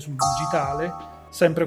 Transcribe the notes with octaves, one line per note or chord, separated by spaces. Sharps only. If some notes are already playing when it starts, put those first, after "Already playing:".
F5 G5 A5 C#6 D#6 E6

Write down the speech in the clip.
sul digitale sempre